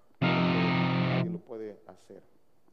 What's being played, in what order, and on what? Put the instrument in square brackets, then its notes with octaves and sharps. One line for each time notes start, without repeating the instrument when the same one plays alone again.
[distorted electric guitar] C3 D#4 [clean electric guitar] F3 F5